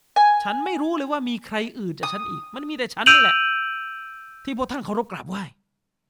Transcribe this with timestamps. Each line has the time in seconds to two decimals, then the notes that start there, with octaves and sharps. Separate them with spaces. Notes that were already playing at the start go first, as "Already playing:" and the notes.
0.16 G#5
2.03 D#6
3.06 E6 G6 D7 D#7 F7 F#7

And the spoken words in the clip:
ฉันไม่รู้เลยว่ามีใครอื่นจากฉันอีก มันมีแต่ฉันนี่แหละที่พวกท่านเคารพกราบไหว้